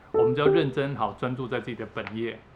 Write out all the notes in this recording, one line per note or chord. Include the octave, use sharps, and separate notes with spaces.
A4
G4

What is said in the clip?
我们就要认真好专注在自己的本业